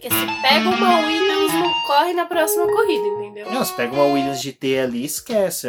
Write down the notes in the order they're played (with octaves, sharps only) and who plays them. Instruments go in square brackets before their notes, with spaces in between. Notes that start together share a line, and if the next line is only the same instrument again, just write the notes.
[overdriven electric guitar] A2
A5
A3
A#3
G#4
D#4
E3
A#5
[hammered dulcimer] G#4
A#5
[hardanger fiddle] F#4
F4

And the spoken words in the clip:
Porque se pega uma Williams, não corre na próxima corrida, entendeu? Não, se pega uma Williams GT ali, esquece.